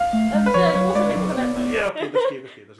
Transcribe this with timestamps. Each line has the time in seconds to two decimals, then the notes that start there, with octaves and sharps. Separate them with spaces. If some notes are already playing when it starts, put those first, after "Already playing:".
Already playing: F5
0.13 A3
0.34 G#3
0.46 B4
0.54 F3 C#5
0.75 F#3 C#5
0.95 G#3 D5
1.16 F#3
1.37 B3
1.57 B3